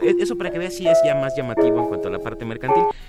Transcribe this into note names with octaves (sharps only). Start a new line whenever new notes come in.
F4
D5
A#4 C5 E5
E4 G#4 C#5 D#5
G#5
G#4 C#5 G5 A5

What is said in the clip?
E- Eso para que veas sí es ya más llamativo en cuanto a la parte mercantil.